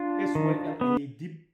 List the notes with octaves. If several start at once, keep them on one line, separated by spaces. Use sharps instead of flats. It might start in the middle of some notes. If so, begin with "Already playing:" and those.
Already playing: D4 F4
D#3
B3